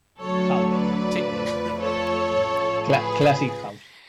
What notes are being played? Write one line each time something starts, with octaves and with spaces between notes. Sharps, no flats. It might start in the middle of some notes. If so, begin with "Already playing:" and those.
D2 D3 F#3 A3 A4 C#5
B4 D5
F2 F3 A3
A4 C#5
A1 A2 F3
G#4 B4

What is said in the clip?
House. Sí. Eh, cla- classic House.